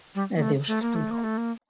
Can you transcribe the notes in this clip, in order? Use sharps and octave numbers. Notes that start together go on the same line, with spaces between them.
G3
A#3
A3
A3
A#3
A3
A#3
A3
A#3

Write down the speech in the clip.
Adeus, futuro.